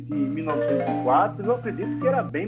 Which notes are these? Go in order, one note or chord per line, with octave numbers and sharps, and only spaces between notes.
G#3
G#3
D4 A#4 D5
D5
F3 G#4 C5
F5
D4 D#5 G5
D4
D#3
A#3
A#3
D4
F3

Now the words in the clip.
tinha em 1904, eu acredito que era bem